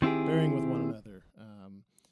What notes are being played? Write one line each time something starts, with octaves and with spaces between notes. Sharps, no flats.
D#3 C4 E4 G4 G#4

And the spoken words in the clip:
bearing with one another, um,